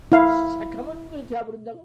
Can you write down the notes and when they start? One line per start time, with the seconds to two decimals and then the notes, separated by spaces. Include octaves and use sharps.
0.12 E4 F5